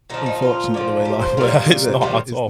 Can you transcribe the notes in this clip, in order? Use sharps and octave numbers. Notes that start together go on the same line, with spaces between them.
A#2 F3 D#4
D#4
F4
A#2 F3
G4
C5
A#2 G3 F5
D#5
C3 D#3 G3 G4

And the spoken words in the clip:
unfortunate the way life works. Yeah, it's it? not at it's all.